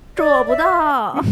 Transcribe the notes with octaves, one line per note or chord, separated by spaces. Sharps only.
D5
E5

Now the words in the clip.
做不到，